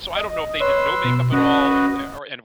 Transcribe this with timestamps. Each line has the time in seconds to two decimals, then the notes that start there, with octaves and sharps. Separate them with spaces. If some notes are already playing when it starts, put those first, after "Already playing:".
0.16 D#5
0.60 B4 C#5 C6 E6
1.04 B2
1.32 C#4 F#4 B4 D#5